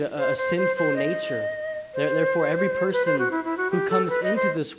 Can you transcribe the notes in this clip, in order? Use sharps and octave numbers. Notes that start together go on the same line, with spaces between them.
C5
C5
C5
C5
D#5
C5
B4
C5
F#4
E4
E4
F#4
G4
A4
A4
B4
D#5
C5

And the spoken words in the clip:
a, a sinful nature. Therefore, every person who comes into this